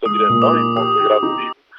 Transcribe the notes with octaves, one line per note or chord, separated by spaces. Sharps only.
G#3 D#6
A#2
D6
D#4
G4 D#6
G4
D#4